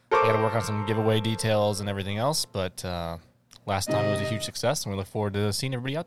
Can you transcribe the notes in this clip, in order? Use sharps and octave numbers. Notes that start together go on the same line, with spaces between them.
A4 A#4 C5 C#6 D6
G#2 C3 D#3 D#5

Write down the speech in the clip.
I got to work on some giveaway details and everything else, but uh, last time it was a huge success, and we look forward to seeing everybody out